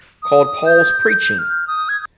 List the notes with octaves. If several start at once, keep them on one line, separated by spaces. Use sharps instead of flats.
D#6
G6
G6
F6
D#6
G#6